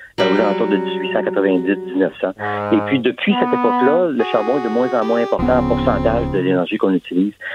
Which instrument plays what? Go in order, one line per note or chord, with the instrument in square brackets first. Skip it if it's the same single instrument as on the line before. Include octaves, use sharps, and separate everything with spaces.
[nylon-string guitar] F#3 G3
[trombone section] G#2
B3
[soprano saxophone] F#4 [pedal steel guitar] G#4
[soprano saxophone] G4
[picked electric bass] D1 B3 [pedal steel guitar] C#3 F3 [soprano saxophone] C4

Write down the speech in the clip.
Euh, aux alentours de 1890-1900. Et puis, depuis cette époque-là, le charbon est de moins en moins important en pourcentage de l'énergie qu'on utilise.